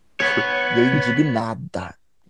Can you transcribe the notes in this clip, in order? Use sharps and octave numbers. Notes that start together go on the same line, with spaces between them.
B3 C#5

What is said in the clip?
E eu indignada.